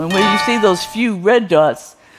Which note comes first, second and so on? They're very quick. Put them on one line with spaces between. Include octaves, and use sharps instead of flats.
D#5 A5 D5 F#5